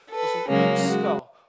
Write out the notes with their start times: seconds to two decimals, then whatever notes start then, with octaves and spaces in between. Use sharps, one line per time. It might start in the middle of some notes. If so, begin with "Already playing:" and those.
0.10 A4 B4
0.49 C#3 F#3 G#3 A#3 C#4
0.87 G#3 F#4